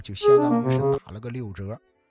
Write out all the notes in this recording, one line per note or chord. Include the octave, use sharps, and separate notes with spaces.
G#4
D4
A#3
C3
C#3